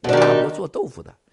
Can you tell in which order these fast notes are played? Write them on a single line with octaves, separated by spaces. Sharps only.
B2 D4 D#3 G3 D#4